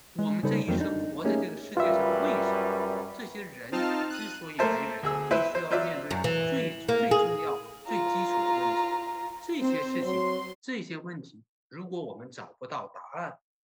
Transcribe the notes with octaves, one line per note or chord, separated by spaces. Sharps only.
G#3
C#3 G3 D#4 A4 C5 B5
F2 D#3 F#3 A3 A#3 C4
D4 D#4
A3 A#3 C#4 D#4 G4 G#4
F#2 G3 F4 B4 E5
C4 D#4 F4 A5 F6
F#6 D#7
A3 A#3 A#4 C5 E5 A5
D2 G#4 E6
E4 B4 C5 E5
C5
F#3 F4 C5 D5 E5
F#2
E3
A#3
G#4
F4 A#5
C4 C5
F#3 C6